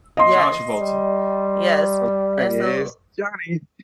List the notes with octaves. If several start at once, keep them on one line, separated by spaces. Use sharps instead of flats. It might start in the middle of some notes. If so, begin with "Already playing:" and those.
D#5 C6
G3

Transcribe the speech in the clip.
Yes, John Travolta. yes. And so Yes, Johnny.